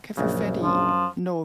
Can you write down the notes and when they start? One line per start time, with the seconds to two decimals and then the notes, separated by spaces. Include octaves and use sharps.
0.17 A#1 F#2 C#3
0.62 F3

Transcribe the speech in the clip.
kan få fat i, når